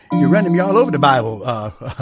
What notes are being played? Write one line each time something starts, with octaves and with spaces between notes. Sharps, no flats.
F3 D4 F5 B5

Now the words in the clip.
you're running me all over the Bible, uh,